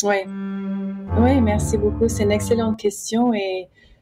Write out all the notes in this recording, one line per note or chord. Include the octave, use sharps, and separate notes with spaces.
G3
F2
D2 A2
G2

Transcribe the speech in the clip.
Oui. Oui, merci beaucoup. C'est une excellente question et